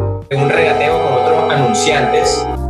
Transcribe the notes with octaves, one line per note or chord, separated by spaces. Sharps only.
B3 G#4 A4 G5